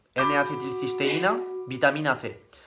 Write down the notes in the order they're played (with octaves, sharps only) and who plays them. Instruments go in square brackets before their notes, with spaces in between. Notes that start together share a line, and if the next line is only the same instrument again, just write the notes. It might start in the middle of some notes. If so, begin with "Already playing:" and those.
[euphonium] F#4 [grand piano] B5 D6 G6